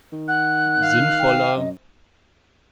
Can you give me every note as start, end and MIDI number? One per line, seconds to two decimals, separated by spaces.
0.13 1.51 51
0.28 0.90 78
0.28 1.34 90
0.82 1.52 77
1.19 1.55 79
1.57 1.72 42
1.57 1.69 75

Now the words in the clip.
sinnvoller,